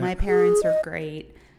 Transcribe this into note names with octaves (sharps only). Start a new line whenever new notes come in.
G#4
D#5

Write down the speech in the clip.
My parents are great.